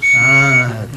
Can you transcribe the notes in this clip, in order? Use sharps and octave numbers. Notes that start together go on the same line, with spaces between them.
C#7